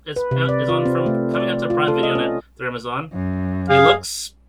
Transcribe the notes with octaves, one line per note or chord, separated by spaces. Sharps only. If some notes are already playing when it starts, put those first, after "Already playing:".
B4
C3
D5
F4
C4
A3
D5
F4
A4
D#5
C#4
F#2
G#4 F5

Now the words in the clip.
It's uh, is on from coming out to Prime Video net through Amazon. It looks